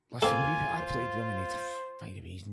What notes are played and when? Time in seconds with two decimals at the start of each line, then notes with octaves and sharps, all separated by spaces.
0.22 A#3 C4 F4 A4 G#5
0.79 C5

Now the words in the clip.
Listen, we, I played with him and he'd find a reason.